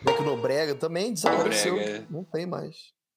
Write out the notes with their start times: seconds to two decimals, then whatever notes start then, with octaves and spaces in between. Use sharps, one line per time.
0.07 A#4
1.26 E3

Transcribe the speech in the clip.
Tecnobrega também desapareceu. É. Não tem mais.